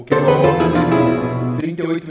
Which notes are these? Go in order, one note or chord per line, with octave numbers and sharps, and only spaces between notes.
D3 A4 C5
E2 G#4 B4
E2 F4 A4
F3 E4 G#4
B2 D4 F4
B1 E4 G#4
B2
B2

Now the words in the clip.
o Kemba Walker teve 38